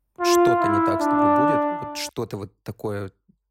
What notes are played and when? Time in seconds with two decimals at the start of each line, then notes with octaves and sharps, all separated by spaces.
0.20 F4
0.60 E4
1.00 D4